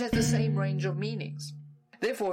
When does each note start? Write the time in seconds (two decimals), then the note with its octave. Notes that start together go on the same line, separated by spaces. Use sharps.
0.13 D3 A#3